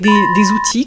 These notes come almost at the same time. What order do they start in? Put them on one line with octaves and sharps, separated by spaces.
A6 B5 C6 A#6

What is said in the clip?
des, outils,